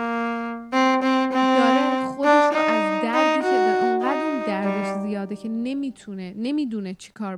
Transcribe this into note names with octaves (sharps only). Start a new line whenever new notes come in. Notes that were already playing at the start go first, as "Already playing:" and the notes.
Already playing: A#3
C4
C4
C4
D4
D#4
D#4
F#4
D#4
G3